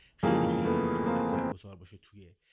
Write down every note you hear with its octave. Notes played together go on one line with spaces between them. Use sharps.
F2 C#3 E3 G#3 A#3
A3 B3
A#3 C4
A#3 C4